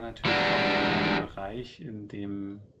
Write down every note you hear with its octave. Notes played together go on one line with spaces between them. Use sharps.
E3 G3 G#3 D4 F#4